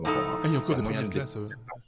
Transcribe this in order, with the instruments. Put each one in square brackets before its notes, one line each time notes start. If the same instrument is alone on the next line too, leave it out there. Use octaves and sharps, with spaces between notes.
[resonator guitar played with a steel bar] A2 F3 D#4 A4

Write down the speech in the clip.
Donc ah, il y a encore des premières classes.